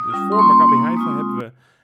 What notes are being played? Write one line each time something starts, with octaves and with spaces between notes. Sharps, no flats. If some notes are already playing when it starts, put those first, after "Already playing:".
Already playing: D#6
G3 C#4 F4
C6
A#3 C#4 F4 C#6
A#3 D#4
G#3 C4 F4 D#6